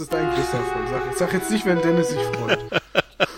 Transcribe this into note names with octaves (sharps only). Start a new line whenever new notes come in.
A#1 F4 F#4 G#4
F#1 G4
D1
E4 F#5
B4
A#2 E4 G#4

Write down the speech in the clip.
ist dein größter Erfolg? Sag, sag jetzt nicht, wenn Dennis sich freut.